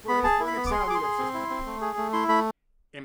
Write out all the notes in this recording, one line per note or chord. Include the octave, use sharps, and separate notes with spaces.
B3 B5
G#4 A5
E4
B5
B3
D6
G#4 C6
G#4 D6
C6
G#4
C4
E4
C4
A3
G#4
A3
E4 C6
A3 B5